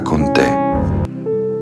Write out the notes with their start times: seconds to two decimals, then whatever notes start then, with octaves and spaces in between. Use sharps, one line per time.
0.20 C#4
0.72 F#1 D2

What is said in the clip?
con te.